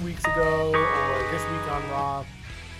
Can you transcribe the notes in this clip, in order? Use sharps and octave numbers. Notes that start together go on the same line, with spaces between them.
D#5 A#5
D#4 G#4 B4 C#6 D6